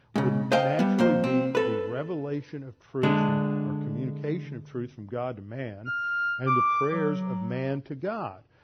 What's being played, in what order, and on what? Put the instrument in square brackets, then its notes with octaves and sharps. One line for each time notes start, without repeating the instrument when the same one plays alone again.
[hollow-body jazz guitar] G#2 C#3
C5 D#5 F5 G5
G3 B3
F2 A#3 C5
C4
A4 B4
D3 G#3 D4
[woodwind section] F6
D6
F#3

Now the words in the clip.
would naturally be the revelation of truth from, or communication of truth from God to man, and the prayers of man to God.